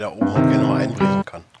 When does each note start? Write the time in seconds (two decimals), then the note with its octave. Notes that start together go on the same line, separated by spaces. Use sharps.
0.21 G2
0.36 C3 D#3
1.00 G3